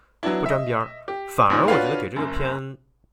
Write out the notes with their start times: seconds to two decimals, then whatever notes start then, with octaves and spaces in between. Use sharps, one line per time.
0.23 F#3 B3 D4 E4
0.46 D#5 E5
1.08 G4
1.50 A#1 E2 D#3
1.68 D4 F4 F#4 B4 C#5 F5
2.16 F#1 F#2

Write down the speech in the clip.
不沾边儿，反而我觉得给这个片。